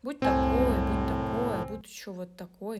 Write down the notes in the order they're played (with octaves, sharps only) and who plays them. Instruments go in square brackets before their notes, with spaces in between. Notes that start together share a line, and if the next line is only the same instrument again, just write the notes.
[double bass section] C2 F#2 [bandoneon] A2 [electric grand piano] C4 G#5